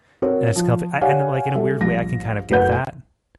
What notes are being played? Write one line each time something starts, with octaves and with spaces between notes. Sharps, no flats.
C4 F#4 A#4 C5 C#5
F3
G4 C#5 D5 F5 F#5 G#5
G3 A4 E5
A#1 G3 A#6
F#1 A3 F#4 B4 F#5 G6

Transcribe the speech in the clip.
and it's kind of and like in a weird way I can kind of get that